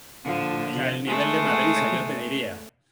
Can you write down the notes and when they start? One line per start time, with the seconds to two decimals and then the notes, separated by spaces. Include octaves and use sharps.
0.24 D3 F3
1.06 G#3 A3